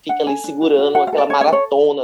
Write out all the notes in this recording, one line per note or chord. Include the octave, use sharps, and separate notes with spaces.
D4 F#5
A4 G#5
D4
F#4
F#4
F#4 F#5
F5
A4
D5
C#4 C#5
C#5
A4
C#5